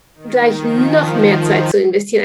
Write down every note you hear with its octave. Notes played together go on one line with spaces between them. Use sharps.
D#3
F3
D#3
F3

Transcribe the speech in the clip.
gleich noch mehr Zeit zu investieren.